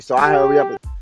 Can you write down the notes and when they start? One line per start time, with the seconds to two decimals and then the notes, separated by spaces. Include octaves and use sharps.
0.25 G4